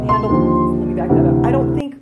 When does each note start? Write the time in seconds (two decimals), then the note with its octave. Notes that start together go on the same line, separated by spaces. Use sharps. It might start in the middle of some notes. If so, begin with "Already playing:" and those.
Already playing: C#2 B2
0.09 C6
0.29 D#2 D3 F3
1.09 D2 C3 E3